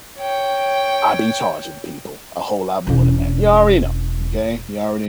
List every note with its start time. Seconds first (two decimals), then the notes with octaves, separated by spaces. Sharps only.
0.18 C#5 G5
2.87 E1 C#4